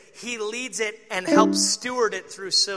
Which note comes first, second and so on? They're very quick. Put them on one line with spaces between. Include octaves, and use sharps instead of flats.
E4 D4 G3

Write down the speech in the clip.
he leads it and helps steward it through so.